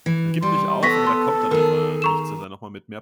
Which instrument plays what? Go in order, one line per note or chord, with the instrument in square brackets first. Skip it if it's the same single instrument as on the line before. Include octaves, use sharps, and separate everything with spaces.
[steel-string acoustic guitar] E3
[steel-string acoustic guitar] G3 [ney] C6
[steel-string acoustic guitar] B3 [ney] A4 [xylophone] C#6 A#6 B6
[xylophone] C6
[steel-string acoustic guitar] D#3 G#4 [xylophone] A#4
[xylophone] A#5 C#6 E7